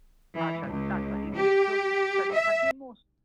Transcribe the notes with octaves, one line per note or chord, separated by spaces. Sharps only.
E3
C#2
G4
E5